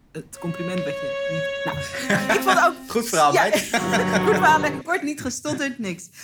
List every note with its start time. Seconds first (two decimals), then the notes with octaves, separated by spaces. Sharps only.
0.38 C#5
1.98 C4
3.78 G1 B2 D#3 F#3